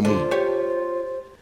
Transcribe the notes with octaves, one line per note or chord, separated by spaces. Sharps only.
D3 F4 C5
G4 C#5